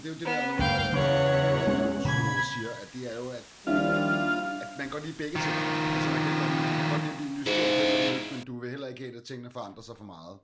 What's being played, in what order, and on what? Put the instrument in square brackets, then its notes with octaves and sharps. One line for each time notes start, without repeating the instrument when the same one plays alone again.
[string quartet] B3
[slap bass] C#2 F#2 A#3 [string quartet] F5 G5
[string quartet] E2 C#5 F#5 [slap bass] C#3 F#3
[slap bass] G#3 C4 C#4
[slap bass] A#2 C#3 [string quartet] B5 G#6
[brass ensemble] D#2 F3 G3 [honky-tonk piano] D4 E4 [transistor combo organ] F4
[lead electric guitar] D#3 F3
[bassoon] G#2 [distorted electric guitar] E4 F#4